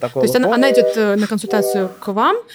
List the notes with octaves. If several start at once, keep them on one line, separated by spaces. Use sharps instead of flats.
G4 B4 D#5
G4 B4 D#5 F#5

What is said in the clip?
То есть она, она идет э, на консультацию к вам,